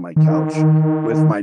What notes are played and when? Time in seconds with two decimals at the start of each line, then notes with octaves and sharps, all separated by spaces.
0.16 D#3